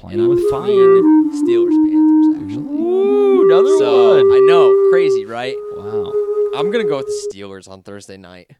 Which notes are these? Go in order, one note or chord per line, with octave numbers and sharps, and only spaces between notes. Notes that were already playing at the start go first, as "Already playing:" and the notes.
F4
G#4
G4
D#4
D4
F4
D#4
D#4
D4
A#3
C4
G4
G4
G#4
G4
G#4